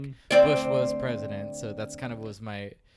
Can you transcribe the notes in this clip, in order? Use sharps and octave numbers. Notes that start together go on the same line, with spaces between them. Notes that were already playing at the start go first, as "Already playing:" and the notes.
D2 C4 D5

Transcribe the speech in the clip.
Mhm. Bush was president, so that's kind of was my